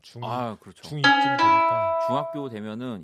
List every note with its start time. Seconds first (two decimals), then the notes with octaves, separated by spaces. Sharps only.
1.04 C#4
1.39 E4